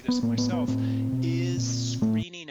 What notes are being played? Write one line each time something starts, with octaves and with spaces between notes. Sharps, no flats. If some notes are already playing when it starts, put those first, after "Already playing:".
B3
A2 A#3
B3
B3
A2 C4
B2
A#2
A2 A3